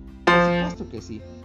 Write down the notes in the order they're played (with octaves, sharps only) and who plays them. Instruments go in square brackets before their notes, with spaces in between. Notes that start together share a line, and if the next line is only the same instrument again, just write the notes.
[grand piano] F3 [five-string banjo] C5